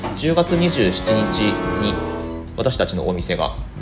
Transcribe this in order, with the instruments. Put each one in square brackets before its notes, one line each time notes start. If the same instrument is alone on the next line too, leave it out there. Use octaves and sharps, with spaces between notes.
[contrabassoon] B2 [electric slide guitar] F#3 C#4
[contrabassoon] A#2 [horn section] D#3 A3 [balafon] C#5
[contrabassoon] E2